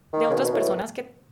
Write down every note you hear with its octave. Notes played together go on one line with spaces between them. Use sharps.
D#3
C#3
B2
A2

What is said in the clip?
de otras personas que